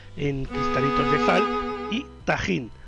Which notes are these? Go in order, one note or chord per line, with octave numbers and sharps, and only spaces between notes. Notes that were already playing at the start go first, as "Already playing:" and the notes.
B3 G#4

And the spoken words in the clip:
en cristalitos de sal y tajín